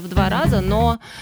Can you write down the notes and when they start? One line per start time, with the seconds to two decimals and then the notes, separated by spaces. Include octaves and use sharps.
0.16 C#2 G3 G#3
0.30 F3
0.44 B1 F2 C#3 G3
0.67 B1 E3
0.80 D#2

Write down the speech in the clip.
в два раза, но